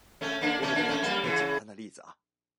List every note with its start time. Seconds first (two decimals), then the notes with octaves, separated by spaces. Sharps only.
0.21 A3 C#4
0.41 A#3 D4
0.62 A3 C#4
0.75 A#3 D4
0.89 A3 C#4
1.02 G3 A#3
1.24 C#3 E3